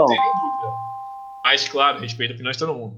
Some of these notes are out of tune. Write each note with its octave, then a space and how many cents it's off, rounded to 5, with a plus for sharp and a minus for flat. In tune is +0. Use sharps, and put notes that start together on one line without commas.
G5 +15 C6 +0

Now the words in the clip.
não tem nem dúvida. Mas, claro, respeito a opinião de todo mundo.